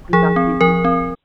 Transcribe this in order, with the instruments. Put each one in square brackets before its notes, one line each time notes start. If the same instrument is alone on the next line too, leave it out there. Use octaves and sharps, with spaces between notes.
[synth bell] F3 G#4
C4
F3 A#4
C4